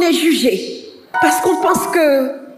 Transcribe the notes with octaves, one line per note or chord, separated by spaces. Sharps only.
F#5 A#5 B5
E4 F5
G4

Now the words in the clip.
est jugé parce qu'on pense que